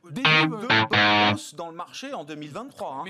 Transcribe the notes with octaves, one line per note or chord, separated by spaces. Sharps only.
D#3
A2
G#2